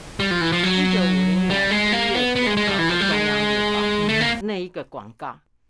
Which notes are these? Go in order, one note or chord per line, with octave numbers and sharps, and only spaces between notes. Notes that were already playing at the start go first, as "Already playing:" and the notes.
G3
F3
E3
F3
F#3
G3
G#3
A#3
B3
B3
G#3
G#3
G3
E3
F3
G3
G#3
A3
A#3